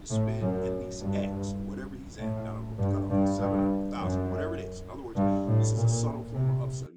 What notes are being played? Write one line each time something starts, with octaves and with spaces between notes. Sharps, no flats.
A2
F#2
G2
A2
G2
G2
G2
F#2
G2
A2
A#2
C3